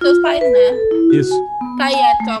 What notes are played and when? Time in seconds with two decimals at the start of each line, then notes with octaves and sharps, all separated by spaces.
0.01 F4
0.24 E5
0.41 B4
0.72 A4
0.91 E4
1.10 F#4
1.31 G#5
1.61 B3
1.94 G#5
2.20 A3